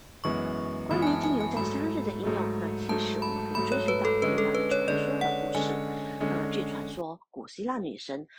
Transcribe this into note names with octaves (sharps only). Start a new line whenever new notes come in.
F#2 E3 G#3 B3 C#6
F#2 E3 G#3 B3 B5
G#5
A5
G#5
G#5
G#2 F#3 A3 B5
G#2 F#3 A3
G#2 F#3 A3 A5
B5
G#2 F#3 A3 B5
C#5
B4
A4
D3 G#3 C#4 B4
A4
B4
C#5
D3 G#3 C#4 D5
F#5
D3 G#3 C#4 G#5
D3 G#3 C#4